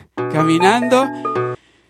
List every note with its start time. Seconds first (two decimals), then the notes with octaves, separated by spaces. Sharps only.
0.17 B2 D4
0.39 A4
0.60 A5
0.82 E5
1.03 D4
1.25 A4
1.35 B2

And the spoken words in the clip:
caminando